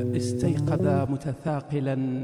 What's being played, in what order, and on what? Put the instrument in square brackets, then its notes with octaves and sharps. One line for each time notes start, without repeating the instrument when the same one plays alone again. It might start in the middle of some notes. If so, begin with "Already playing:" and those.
Already playing: [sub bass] G#2 [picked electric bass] B2
[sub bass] A2 [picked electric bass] C#3
[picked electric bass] D3
E3
[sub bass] G#2 [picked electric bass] F#3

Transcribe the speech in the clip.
استيقظ متثاقلا